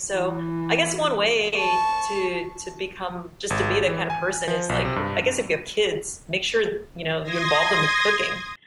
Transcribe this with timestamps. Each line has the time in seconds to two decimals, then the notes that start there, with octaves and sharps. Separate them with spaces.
0.13 E3
1.56 A5 C#6
3.50 G#1
3.87 E3
4.10 G#5
4.48 F3
4.69 B1
4.85 C3
4.96 G2
7.23 C6 D#6 G#6 A#6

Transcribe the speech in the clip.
So I guess one way to to become just to be that kind of person is like I guess if you have kids, make sure you know you involve them in cooking.